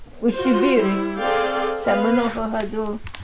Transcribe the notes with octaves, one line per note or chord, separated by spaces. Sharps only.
F4 F#4 C5
G3 E4
C4 G#4 A4 D5 F5 G5
B3 B4 F5